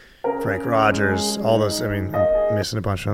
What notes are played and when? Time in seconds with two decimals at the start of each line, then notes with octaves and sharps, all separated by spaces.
0.24 C#3 A#4
0.46 C#3
0.66 C#3
0.87 G#3
1.09 G#4
1.30 G#4
1.50 D#4
1.71 D#4
1.92 D#4
2.13 A#3 D#5
2.35 G#4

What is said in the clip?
Frank Rogers, all those. I mean, I'm missing a bunch of them.